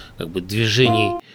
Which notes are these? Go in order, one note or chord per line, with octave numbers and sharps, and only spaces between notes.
F4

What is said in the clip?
как бы движений